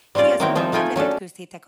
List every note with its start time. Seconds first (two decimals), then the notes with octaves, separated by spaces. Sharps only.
0.15 G3 C4 C#4 F4 D5
0.40 D#3 F#3 C4 E4 A#4 G5
0.55 F3 C4 D#4 F4 E5
0.72 A3 D#4 F4 G5 G#5
0.96 F#3 C#4 D4 A4